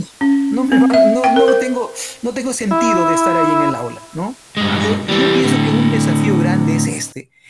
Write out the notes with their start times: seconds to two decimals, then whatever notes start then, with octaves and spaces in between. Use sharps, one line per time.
0.21 C#4
0.72 C4
0.94 E5
1.24 G5
1.36 A#4
1.48 C5
2.71 E4
4.57 G2 G#3
5.08 E3 G3
5.44 A2 D3